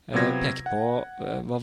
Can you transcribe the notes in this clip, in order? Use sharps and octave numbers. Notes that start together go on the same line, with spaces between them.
C3 F#3 B3 F4 G#6 A#6
F#5